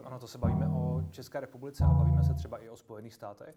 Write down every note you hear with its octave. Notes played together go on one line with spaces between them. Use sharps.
F#2 D#3 G3 A#3
E2 C#3 E3